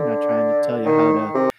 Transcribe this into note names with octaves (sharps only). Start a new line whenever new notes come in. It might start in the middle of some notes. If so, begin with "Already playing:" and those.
Already playing: D3
D#3
C3